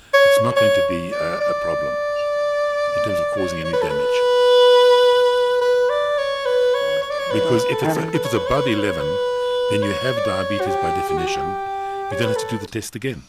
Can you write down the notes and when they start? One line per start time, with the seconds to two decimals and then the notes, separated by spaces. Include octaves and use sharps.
0.14 C#5
0.56 C#5
1.12 D5
1.41 D5
3.09 D5
3.37 C#5
3.65 C#5
3.73 B4
3.82 A4
3.90 B4
5.61 B4
5.90 D5
6.18 C#5
6.46 B4
6.74 C#5
7.02 C#5
7.10 D5
7.19 C#5
7.31 B4
7.72 A4
8.14 B4
8.25 C#5
8.36 B4
8.47 C#5
8.57 B4
8.68 C#5
8.79 B4
8.90 C#5
9.00 B4
9.83 C#5
10.17 D5
10.25 C#5
10.60 F#4
10.67 G4
11.09 G4
11.18 F#4
11.27 G4
12.12 C#5
12.23 B4
12.36 A4